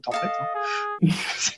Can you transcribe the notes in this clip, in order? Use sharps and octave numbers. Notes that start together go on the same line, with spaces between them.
A4 D#5 F5 A5
G#4